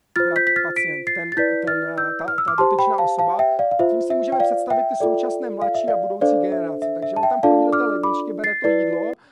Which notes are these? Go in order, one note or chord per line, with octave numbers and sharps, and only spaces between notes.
F4 C5 F6 A6
G6 B6
B6
F6 A6
B6 D7
A6 C7
A6
E4 B4 D5 G6 B6
F6 A6
E6 G6
F6
E6
D6 F6
G4 C5 A5 C6
G5 B5
F5 A5
F5 A5
E5 G5
D5 F5
F5
F4 C5 E5
E5
G5
D5 F5
E5 G5
F4 A4 D5
F5
E5
D5 F5
D4 A4 C5 D5 F5
E5
E5
E5
A5
E5 G5
D4 F4 A4 D5 F5 A5
D6 F6
B5 D6
A6 C7
E4 B4 D5